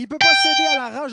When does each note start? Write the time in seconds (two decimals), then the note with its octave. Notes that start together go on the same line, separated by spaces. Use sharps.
0.21 G5